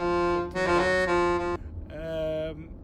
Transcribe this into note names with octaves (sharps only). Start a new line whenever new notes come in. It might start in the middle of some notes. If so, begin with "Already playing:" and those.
Already playing: F3
F#3
F3
F#3
F3
F3